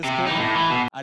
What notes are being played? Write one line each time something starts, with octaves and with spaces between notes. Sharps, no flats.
C3
E3 D#4
A2
E3
B2